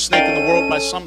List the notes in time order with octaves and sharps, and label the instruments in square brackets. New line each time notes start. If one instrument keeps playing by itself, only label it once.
[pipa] D#3 [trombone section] C#4 A4 [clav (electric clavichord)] D5 F5 G5 [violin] D#7